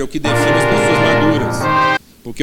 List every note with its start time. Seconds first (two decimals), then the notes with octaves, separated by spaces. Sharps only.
0.24 A#2 G#3 D4 F4 A#4 D5
0.39 D3
0.48 C3
0.71 G#2
0.92 A#2
1.05 A#2
1.15 G#2
1.38 F2
1.61 D#3 D#4 G4 C5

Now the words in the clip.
é o que define as pessoas maduras. Porque